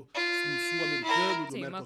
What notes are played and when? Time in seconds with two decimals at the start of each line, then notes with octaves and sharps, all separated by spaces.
0.15 F4
1.04 E4 A#4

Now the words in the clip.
sul-americano, do Sim, Mercosul.